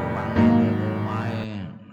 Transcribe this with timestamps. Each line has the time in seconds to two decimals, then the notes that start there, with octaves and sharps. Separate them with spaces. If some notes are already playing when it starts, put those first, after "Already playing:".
Already playing: F2 C3 D#3 G3 B3
0.35 G#2 D#3 F#3 A#3